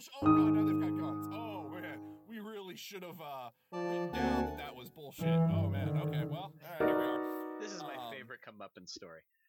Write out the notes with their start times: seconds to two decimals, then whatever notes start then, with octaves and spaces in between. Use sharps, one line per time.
0.22 G#2 D#3 D#6
3.73 F3 D5 A5
4.13 D2 A#3 C4 F#4 F#5 G#5 A5
5.20 E3
5.50 G2
5.78 D3 D#3
6.80 D#4 F#4 A#4 B4 D5 D#5